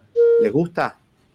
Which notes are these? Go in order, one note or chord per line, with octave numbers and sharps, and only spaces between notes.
A#4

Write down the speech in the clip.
¿Les gusta?